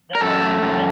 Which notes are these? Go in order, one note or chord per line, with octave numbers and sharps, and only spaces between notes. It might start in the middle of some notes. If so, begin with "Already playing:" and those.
A#4
F#2 A4
A3
F#2